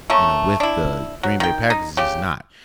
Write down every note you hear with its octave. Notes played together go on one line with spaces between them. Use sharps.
A3 A#3 C#4
D4 E4
F#3
D#3 G5
D#4
C#3 G4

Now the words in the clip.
you know with the Green Bay Packers, he's not.